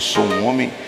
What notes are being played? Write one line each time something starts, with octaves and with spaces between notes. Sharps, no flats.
G#3 D#4 A#4 C5
D#5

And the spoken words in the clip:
sou um homem